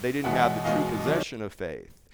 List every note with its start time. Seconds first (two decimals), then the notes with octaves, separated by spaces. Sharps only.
0.24 E2 B2 G#3 E5 F#5
0.37 E5 F#5
0.64 E2 B2 G#3 D#5 F5
1.06 C3 D#3 F#3